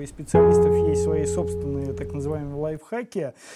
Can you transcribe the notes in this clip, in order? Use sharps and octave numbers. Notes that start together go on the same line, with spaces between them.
F2 G#4